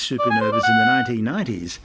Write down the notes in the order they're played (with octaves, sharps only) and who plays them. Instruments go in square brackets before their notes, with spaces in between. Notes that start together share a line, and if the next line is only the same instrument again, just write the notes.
[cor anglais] D5
G#5
C5
D5
F#5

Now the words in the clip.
supernovas in the 1990s